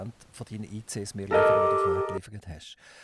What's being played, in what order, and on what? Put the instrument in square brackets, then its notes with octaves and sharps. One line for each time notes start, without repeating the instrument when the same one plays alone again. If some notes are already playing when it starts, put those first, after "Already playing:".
[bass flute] G4 [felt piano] A4 A#4 D#5